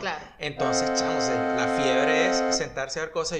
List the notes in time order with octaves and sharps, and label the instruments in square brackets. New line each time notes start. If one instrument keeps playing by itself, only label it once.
[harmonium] C4 A4 C5 D#5 F5 F#5